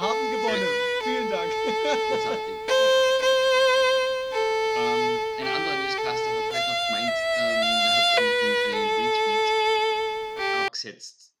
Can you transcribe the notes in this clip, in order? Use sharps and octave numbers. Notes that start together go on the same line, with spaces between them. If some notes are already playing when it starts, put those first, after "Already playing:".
Already playing: A4
B4
A4
C5
C5
A4
G4
A4
F5
E5
F5
B4
A4
G4